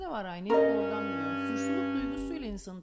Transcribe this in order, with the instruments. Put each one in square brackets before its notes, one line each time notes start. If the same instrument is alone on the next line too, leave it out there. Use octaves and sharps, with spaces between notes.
[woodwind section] G2 C#4 [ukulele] A#4 D#5